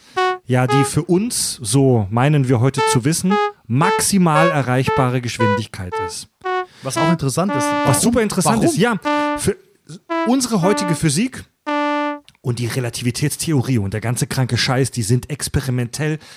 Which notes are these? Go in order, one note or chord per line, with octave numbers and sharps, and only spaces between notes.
F#4
G#4
A4
G#4
A4
C#5
A4
B4
A4
F#4
E4
D4
D4
E4
D4
D4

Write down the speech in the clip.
ja, die für uns, so meinen wir heute zu wissen, maximal erreichbare Geschwindigkeit ist. was auch interessant ist. Warum? Was super interessant Warum? ist, ja, für unsere heutige Physik und die Relativitätstheorie und der ganze kranke Scheiß, die sind experimentell